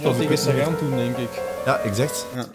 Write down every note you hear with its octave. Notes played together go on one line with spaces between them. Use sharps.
B2 F#3 C5
A4
A#4
A4
B4
A#4
C5
C#5
C5
C#5
D5
D#5
D5
B4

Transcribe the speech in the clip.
Ja, of ik tegen weet niet toen, denk ik. Ja, exact. Ja.